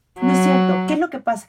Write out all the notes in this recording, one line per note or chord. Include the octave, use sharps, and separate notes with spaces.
F#3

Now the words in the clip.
no es cierto. ¿Qué es lo que pasa?